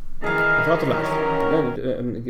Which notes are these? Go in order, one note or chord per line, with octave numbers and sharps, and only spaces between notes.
D#3 E3 G#4 A#4 F5
F#3 C#4 G4 A#4